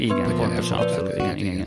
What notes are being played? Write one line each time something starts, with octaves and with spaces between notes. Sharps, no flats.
B3 B4 C6
A#2 F3
B4 D5
F#4